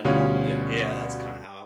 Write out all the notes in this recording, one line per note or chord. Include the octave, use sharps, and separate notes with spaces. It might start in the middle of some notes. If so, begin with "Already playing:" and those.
D2 B2 G3 C#4 F4